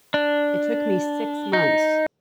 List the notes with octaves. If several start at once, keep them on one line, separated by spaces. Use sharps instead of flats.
D4
D#4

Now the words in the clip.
It took me six months